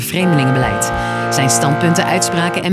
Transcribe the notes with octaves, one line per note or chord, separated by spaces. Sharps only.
A#2 F3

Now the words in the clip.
vreemdelingenbeleid. Zijn standpunten, uitspraken en